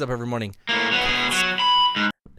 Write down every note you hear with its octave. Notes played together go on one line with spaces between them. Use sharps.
A2 A#3
F#3 B3
B2 G#4
F#3
B5
G#2